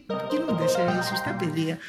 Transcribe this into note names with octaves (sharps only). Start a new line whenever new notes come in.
C3 G3 A#4 D#5
C5
A#2 F3 A#4 D#5
C5
C5 F5
A#2 G3 D#5 G5
A#5
G5 C6
A#2 G3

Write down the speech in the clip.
κινούνται σε σωστά πεδία.